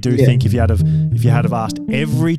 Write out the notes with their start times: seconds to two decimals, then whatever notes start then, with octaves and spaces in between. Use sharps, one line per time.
0.21 C3
0.42 G2
0.58 F2
0.79 D#3
1.12 A#2
1.27 D3
1.43 F3
1.68 D4
1.88 A3
2.12 B2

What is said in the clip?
do Yeah. think if you had have if you had have asked every